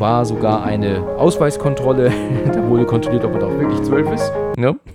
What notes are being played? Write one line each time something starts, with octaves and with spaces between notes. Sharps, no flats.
D#3
G#4
A#2
D#4
F2
G#3
G#3
C#5
G#3
C#5
G#3
C#5
G#3
G#4
G#2
F3
F3
F4
G#2
A#4
D#3
C#5
F3
A#4
C#3
G#2
G#2
A#4
D#3
C#5
G#3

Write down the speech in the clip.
war sogar eine Ausweiskontrolle. da wurde kontrolliert, ob man auch wirklich zwölf ist. Ne?